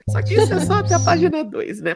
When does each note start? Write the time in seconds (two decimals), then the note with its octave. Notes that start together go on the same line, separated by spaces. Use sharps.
0.07 G#2
0.22 G#2
0.36 C4
0.51 F3
0.66 G#2
0.80 G#2
0.95 C4
1.09 F3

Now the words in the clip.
Só que isso é só até a página 2, né?